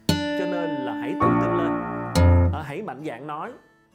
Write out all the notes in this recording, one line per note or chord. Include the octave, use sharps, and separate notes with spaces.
D4
A#1 F4 C#6
F2